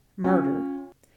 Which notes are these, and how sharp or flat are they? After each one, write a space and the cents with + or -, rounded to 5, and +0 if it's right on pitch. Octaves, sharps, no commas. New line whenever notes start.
C#4 +0 F4 +25 G#5 -45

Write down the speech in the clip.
murder,